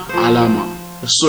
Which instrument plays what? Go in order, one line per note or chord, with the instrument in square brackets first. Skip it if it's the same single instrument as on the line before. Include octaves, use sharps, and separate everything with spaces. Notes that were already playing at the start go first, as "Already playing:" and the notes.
[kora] F3 C5